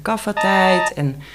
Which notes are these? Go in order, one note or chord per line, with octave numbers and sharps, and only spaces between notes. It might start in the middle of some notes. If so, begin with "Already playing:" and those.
D#5 A5 A#5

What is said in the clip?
kaffa-tijd. En